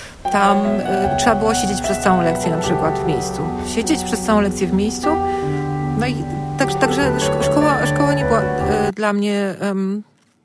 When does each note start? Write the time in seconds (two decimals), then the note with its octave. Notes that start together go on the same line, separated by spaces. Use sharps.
0.25 F#3 G5
0.45 C#5
0.65 B2 E5
0.85 F#5
1.04 C#2 G5
1.45 B2 F#5
1.84 B2 E5
2.04 F#5
2.24 F#3 B4
2.44 A4
2.64 C#2 G4
3.04 F#3
3.43 E2
3.83 F#3
4.23 E2
4.63 E2
5.02 E2 G4
5.42 D3
5.82 E2
6.22 D3
6.62 F#3 G4
6.82 A4
7.02 D2 B4
7.22 C#5
7.41 D2 C#5
7.61 D5
7.81 D3
8.21 D2 B4
8.42 F#4
8.60 D2 G4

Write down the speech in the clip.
tam y, trzeba było siedzieć przez całą lekcję na przykład w miejscu. Siedzieć przez całą lekcję w miejscu. No i tak, także szkoła, szkoła nie była y, dla mnie um,